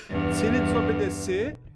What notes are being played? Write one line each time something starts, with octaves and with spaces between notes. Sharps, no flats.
E2 G2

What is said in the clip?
se ele desobedecer,